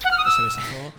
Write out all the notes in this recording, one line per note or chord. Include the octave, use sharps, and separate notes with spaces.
F#5
F6
D#6
E6